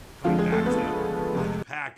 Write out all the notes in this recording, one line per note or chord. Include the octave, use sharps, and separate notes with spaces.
F2 D3 F3 G#3 F4
G#3 G#4
A3 A4
B3 B4
F2 C3 G#3